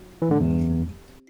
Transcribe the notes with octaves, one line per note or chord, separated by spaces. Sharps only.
E3
D3
E2